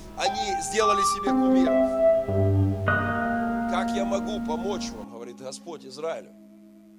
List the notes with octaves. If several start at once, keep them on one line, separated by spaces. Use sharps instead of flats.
G5
D6
C4
E5
G2
A#3 D#5 D#6 F#6